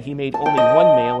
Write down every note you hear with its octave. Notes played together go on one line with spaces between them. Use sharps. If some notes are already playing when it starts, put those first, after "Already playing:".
A5
G5
D#5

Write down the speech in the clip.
he made only one male